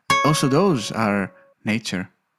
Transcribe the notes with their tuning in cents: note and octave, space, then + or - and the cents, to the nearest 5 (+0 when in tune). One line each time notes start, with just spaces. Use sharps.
C#5 -5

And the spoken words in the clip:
Also, those are nature,